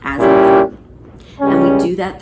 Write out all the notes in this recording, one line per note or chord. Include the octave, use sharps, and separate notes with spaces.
A#2 G3 C#4 E4 G4
C#2 C#3 G3 C#4